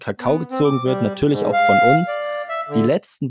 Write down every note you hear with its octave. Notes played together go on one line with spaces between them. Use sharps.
B3
C4
D6
G3
G#2
F5
D5
E5
D3